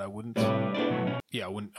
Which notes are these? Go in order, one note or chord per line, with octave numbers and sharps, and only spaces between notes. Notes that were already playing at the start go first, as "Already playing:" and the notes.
A2 C3 G3 B4 D5
B3 D4 E4 C5 D5
B2 F#3 A3
B2 C#4